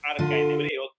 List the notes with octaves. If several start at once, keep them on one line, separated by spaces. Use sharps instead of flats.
D3 F4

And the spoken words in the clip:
arca en hebreo,